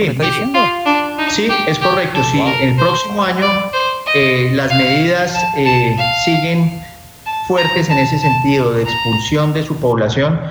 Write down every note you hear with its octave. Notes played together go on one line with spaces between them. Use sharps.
G4
F4
D4
D#4
G4
G4
A4
A#4
C5
D5
C5
D#5
F5
A5
A5
F5
A5
A#5
A5
A5
A#5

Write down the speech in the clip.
me está diciendo? Sí, es correcto. Si el próximo año eh, las medidas eh, siguen fuertes en ese sentido de expulsión de su población.